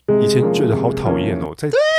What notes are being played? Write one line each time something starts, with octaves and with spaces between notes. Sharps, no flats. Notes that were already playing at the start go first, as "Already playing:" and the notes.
C3 G#3
F3 A#3 C#4
C3
F3 A#3 C#4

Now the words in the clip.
以前觉得好讨厌哦，在